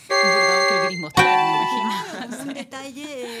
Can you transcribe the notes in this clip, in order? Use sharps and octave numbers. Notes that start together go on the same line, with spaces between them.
G4 C#5 C7
F#4 G5 A5 B5